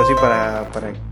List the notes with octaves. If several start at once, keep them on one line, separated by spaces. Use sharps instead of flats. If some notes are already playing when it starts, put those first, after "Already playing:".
Already playing: C5
E5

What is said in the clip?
así para, para,